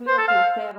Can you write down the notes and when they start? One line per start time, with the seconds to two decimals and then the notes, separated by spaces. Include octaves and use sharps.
0.08 C5
0.18 A4
0.28 F5